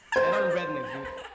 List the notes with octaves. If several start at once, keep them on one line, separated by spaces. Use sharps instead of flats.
C5